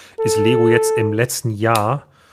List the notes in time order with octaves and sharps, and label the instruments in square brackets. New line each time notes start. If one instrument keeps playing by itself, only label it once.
[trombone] A4